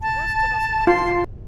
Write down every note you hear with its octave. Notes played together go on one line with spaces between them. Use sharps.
A5
F4 C6